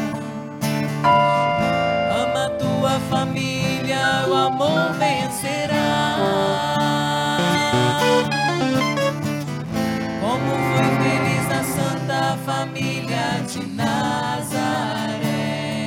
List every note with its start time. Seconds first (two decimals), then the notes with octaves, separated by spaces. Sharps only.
1.04 D5 F5 B5
4.03 F#6
4.26 F#4
4.42 G5
4.77 F6
5.01 G#5
6.17 G3
7.39 F3
7.55 C7
7.73 B2
8.01 B4
8.32 G#5
8.48 F4
8.61 C4
8.81 C6
8.97 C#5
10.29 C3 C#4 F4 G4